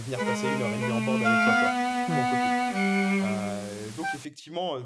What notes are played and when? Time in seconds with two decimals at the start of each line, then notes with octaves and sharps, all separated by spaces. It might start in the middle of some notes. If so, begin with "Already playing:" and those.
0.17 G#3 B4
0.25 A#4
0.43 A#4
0.81 A3 B4
1.24 F5
1.46 B3
2.10 B3
2.73 G3 F#5
4.02 G5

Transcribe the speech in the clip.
venir passer une heure et demie en board avec toi, quoi, ou hmm. en copine. Euh, donc effectivement,